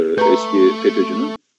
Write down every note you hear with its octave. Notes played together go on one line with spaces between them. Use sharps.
A3 B4 A#5